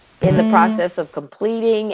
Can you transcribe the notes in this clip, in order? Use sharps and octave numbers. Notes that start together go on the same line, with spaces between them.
E3
D3
A3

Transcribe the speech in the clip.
in the process of completing